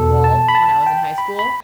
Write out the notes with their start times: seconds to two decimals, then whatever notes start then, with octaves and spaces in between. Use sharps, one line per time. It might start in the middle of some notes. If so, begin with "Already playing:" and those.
Already playing: E2 B2 A4
0.24 A5
0.49 B5
0.55 A5
0.86 G5
1.18 B5
1.39 B5